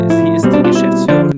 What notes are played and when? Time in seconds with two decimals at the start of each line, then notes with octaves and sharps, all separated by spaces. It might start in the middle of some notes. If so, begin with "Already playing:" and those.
Already playing: A2 F3 A3
0.10 E4
0.43 B2 G3 C4
0.53 D4
0.64 D4 F4
0.75 E4
1.08 D3 F3 D4